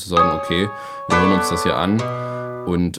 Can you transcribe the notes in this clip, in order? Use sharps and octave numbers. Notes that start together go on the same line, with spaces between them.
C#5 G#5 D#6
B3 A4 B4 C#5 D5
B2